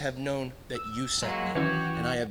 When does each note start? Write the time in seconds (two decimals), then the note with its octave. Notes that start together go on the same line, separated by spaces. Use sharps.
0.75 E6
1.23 F#3 G#3 A#3 F4 F#4
1.55 D#3 E3 C#4 E4 F#4 G4 C#5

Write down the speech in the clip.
have known that you sent me. And I have